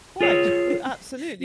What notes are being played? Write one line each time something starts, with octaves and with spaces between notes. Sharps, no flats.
F4 G#4 C#5